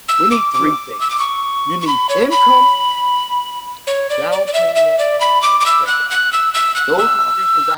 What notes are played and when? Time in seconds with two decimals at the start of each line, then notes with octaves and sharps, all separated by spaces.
0.09 E6
0.31 D6
0.54 D6
1.00 E6
1.10 D6
1.19 C#6
1.81 C#6
1.87 B5
2.09 C#5
2.31 B5
3.87 C#5
4.10 D5
4.32 D5
4.47 D5
4.54 E5
4.76 E5
4.99 D5
5.21 B5
5.42 D6
5.60 D6
5.66 E6
5.87 F#6
6.10 F#6
6.33 E6
6.54 E6
6.76 F#6
6.98 E6